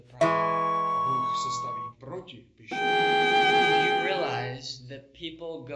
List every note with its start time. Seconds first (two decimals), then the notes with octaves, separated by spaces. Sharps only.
0.21 E3 G#3 E5 C#6
2.74 G#4 G5